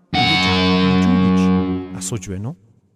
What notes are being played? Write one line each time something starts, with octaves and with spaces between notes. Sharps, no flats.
F#2 F#5